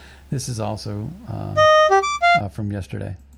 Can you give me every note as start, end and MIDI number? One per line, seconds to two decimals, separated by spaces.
1.57 1.87 75
1.91 1.99 67
2.03 2.15 86
2.22 2.36 77